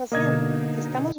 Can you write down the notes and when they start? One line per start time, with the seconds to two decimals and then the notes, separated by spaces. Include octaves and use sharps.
0.12 B2 D3 A#3 D#4 D#5 G#6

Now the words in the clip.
haciendo? Estamos